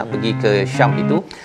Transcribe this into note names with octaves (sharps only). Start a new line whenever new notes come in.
C3
C#3
G#3